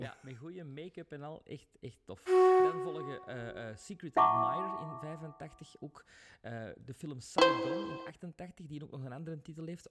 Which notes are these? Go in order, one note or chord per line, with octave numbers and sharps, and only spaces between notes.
F#4
E4 E5 F#5 A5 C#6 D6
E4 C5